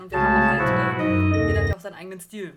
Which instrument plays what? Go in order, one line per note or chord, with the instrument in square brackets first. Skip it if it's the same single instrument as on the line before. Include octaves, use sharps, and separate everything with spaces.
[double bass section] C2 G#3 A3 [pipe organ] C#3 A5 [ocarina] F#4
[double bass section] G#2 B2 F#3 [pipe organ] E4 F#4 [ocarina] C5
[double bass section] F#2 [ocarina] D#4 [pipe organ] D#5
[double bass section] F#1 D#2 C3 [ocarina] A4 [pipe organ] A#6